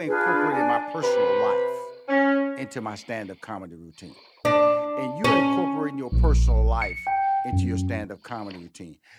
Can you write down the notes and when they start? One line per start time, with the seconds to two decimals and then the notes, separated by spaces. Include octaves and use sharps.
0.06 D4 F4 G#4 B4
0.51 D4 D5 G#5
1.02 C3 B4
2.09 C#4
4.45 D4
5.24 C#4
6.12 A#1
6.82 C#7
7.07 G5
7.53 F#2